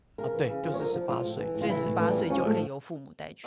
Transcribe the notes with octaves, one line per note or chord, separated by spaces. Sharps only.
C#3 A#4
E3
C#3
F3
C#5
D3 A#4
F3
F3 F4
A2
E3
A2
F4
E3 E4
A2
E3 A3
G3
F2
F3 C#4
A2 A3